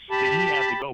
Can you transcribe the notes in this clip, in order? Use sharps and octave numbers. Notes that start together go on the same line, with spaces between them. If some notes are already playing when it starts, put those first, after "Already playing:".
G4 A5 B5